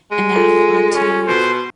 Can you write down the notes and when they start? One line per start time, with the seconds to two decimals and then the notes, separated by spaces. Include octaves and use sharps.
0.11 G#3
0.95 C#4
1.27 B2 C5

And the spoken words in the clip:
And now on to